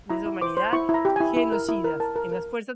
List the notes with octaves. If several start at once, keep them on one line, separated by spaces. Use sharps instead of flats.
E4 A#5
E4
C5 D6
C5
E4 C#6
E4
A#5
G4
E4 G#5
E4
A#4
E4
A#4
A#4 A5
A#4
A#4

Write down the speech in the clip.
lesa humanidad, genocidas. En las fuerzas